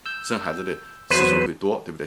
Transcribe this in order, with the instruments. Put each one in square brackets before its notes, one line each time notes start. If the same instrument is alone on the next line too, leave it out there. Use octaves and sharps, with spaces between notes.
[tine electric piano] E6 G6
[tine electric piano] E2 F#3 [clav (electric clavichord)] B4 C5